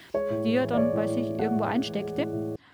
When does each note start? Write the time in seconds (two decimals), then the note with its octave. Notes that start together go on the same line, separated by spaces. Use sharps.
0.14 G#3 C#5
0.30 A2
0.46 A2
0.61 E3
0.73 D5
0.77 G#3 C#5
0.93 A2
1.09 A2
1.23 E3
1.39 G#3 F#5
1.55 A2
1.71 A2
1.87 E3
2.02 G#3
2.17 A2
2.33 A2